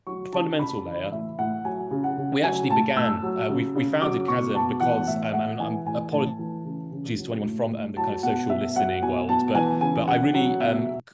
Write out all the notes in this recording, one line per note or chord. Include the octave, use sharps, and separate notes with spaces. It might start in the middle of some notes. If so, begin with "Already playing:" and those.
F#3 C#6
C#3 A5
C#3 B5
E3
A2 E5
A2 F#5
F#3 G#5
C#3
F#5
C#3
F#3 G#5
A2 A5
A2 E6
F#3
C#3
C#3
F#3 D6
B2 C#6
B2 A5
E3 F#5
A2 E5
A2 F#5
E3 G#5
A2 G#5
A2 A5
E3
C#3
C#3
F#3
A2
A2
F#3 A5
B2 F#5
B2 E5
F#3 F#5
B2 G#5
B2 A5
E3 G#5
C#3 G#5
C#3 F#5
F#3 F#5
B2 E5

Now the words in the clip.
fundamental layer, we actually began. Uh, we we founded CASM because, um, and I'm apologies to anyone from um, the kind of social listening world, but but I really um,